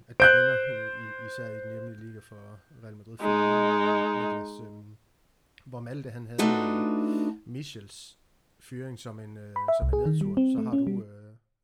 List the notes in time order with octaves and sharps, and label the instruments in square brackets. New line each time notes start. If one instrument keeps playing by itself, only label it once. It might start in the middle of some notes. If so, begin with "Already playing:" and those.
[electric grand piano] C5 [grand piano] F#6 G6 D7
[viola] G#3 D#4
[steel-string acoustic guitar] A3 D4 D#4 F4 F#4 B4
[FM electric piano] B5
E5
C2
G#4
D#3
G3
C4
A3
C#4
G3